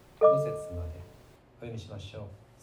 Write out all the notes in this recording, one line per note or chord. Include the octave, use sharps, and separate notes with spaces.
A4 D#5 D6